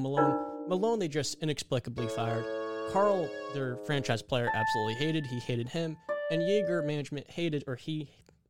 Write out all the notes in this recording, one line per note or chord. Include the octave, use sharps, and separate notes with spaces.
D4 D#4 F4 A#4 C5 D5
A2 C#5
G#2
A5
D5